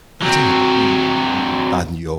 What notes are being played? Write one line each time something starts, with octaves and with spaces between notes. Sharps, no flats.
F#3 C4